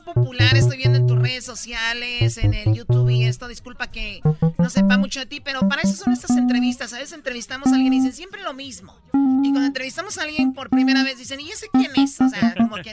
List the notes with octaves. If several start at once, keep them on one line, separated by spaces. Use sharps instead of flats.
B2
A2
A#2
B2
B2
A#2
G#2
A2
B2
D#3
E3
F3
G3
G3
G3
B3
B3
C4
C#4
C4
C#4
C4
C4
C4
C#4
C4
A#3
A#3